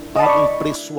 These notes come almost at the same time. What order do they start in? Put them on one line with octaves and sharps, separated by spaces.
D#5 A5 B5 D5 C#6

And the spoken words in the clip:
pago um preço